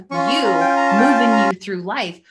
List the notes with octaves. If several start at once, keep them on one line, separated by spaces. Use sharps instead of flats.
C#4 F4 C#6
C#6
A#5
G5
A#5
A5
G5
A5
A#5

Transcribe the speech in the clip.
of you moving you through life.